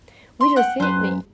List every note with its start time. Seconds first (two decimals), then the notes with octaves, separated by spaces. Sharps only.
0.41 C6
0.56 F#5 G5 F#6
0.80 F#2 B4 C5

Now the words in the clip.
Oui, je sais, mais